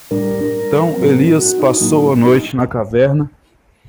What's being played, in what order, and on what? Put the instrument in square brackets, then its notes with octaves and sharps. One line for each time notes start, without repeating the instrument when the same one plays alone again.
[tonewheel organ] A2 G3 D4 A#4
A2 F#3 C4 A#4
D#4
F#4
D#4
A2 F#3 A#3 D#4
D#4